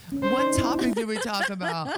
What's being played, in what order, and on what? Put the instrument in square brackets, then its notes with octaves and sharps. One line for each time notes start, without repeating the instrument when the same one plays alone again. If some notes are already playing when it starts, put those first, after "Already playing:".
[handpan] C#4
[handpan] D4 [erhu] C5
[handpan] D#4
E4
E4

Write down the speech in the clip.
What topic did we talk about?